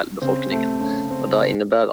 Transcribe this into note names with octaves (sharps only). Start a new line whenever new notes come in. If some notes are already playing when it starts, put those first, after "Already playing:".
C#3 C4
C3 A3
C#3 A3
C4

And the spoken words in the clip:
hele befolkningen. Og Det innebærer